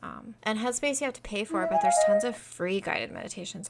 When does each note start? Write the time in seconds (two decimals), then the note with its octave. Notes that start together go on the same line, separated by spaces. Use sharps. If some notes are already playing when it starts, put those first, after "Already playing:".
1.50 E4
1.61 E5
1.73 G#5
1.85 F5
1.96 D#5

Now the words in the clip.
Um, and Headspace, you have to pay for, but there's tons of free guided meditations